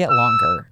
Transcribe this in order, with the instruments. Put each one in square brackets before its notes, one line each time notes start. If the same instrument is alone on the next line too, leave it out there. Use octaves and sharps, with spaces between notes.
[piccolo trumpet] E6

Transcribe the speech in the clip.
get longer.